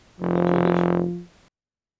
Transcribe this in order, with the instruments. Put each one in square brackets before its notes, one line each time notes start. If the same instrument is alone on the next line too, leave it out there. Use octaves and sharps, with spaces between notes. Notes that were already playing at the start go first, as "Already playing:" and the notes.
[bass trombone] F1 [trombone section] F3